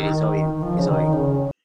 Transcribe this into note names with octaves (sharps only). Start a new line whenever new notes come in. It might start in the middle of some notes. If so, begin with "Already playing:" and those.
Already playing: D#3
D#3
F3
C#3
D#3
C#3